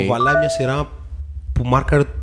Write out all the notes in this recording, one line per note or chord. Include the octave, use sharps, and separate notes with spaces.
D6
F#6
E5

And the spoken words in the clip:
κουβαλάει μια σειρά που μάρκαρε